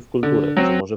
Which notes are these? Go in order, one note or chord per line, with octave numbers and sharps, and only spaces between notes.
D3
F#3 C4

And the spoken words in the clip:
w kulturę, czy może